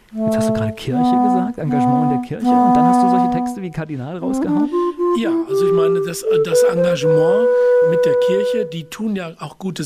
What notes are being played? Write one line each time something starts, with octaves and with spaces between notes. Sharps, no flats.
A3
B3
B3
B3
C4
E4
D4
F4
F4
E4
G4
A4
B4
C5
B4